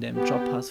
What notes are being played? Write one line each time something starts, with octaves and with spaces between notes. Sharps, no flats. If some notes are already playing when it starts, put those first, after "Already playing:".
B3 G4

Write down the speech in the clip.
dem Job hast,